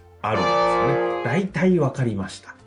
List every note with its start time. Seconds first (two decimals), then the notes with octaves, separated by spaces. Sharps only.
0.33 A#2 F3 D5
0.79 G#4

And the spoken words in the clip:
あるんですよね。大体わかりました。